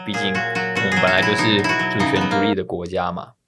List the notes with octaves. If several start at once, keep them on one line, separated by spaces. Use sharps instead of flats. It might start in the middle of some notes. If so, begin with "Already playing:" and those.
Already playing: F#3
A#2 G#4
A#2 F#4
F#3 F#4
B2 F#4
F#3 G#4
F#4
F#3 E4
B2 D#4
B2
E4 F#4
F#3
C#3 D#4
B3
F#3
A#3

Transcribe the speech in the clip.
毕竟我们本来就是主权独立的国家嘛。